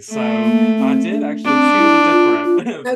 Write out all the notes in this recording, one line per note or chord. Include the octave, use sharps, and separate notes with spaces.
A3
A#3
C4
D4
C4 D4
E4
F4
F4